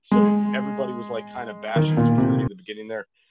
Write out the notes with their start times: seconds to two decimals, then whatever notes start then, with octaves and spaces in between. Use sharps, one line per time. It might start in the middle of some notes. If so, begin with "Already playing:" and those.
0.11 G#3
1.76 D#3
1.97 A#2
2.18 C3